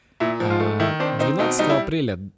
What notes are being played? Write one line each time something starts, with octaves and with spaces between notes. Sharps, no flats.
A#2 E4
F3
F4
A3
D#3 E4
C4 D4
C4 D#4
B2 D#4
G3 D#4
E4